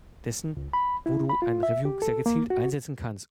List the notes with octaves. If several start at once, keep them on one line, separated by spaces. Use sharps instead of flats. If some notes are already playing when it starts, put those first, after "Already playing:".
C#2
B5
E4
B5
F4
E5
G4
A4
A#3
F#4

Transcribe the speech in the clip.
dessen, wo du ein Review sehr gezielt einsetzen kannst.